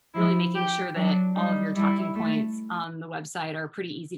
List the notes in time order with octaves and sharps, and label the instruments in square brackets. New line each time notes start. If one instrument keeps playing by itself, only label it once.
[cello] F3 [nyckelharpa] E4
[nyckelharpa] G4
[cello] F#3 [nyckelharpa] D4
[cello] G3 [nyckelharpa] D#4
[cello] G3 [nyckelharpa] E4
[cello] A3